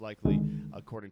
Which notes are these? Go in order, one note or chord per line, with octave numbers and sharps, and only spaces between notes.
C2 D3 D#3 G#3